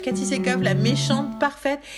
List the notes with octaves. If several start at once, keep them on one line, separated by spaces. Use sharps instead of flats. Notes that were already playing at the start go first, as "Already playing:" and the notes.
Already playing: F#4
G3
F#3
C#3
A3
A3